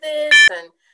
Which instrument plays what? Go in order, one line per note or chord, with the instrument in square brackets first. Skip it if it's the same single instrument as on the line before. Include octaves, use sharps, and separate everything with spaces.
[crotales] A6 D7 G7